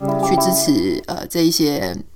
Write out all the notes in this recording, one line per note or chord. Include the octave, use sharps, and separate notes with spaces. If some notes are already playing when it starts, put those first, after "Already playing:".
Already playing: C#3 G3
E4
G4
E4